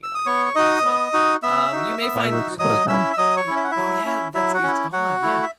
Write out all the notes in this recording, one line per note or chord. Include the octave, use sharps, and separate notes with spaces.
E6
D#6
B3 C#5 C#6
C#6
D#4 F#4 D#5 D#6
B3
D#4 F#4
B3 E5 E6
D#4 F#4
B3
D#4 F#4
F#3 D#5 D#6
C#4 E4 E5 E6
E6
F#3 D#5 D#6
C#5 C#6
C#4 E4
E5
F#5
E4 E5
F#3
C#4 E4
F#3 E4 E5
F#4 F#5
C#4 E4
F#3 F#4 F#5
A3 E4
E5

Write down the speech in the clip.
it on YouTube. So, um, you Yeah. may find. looks but- closed down? Oh yeah, that's it's gone. Yeah,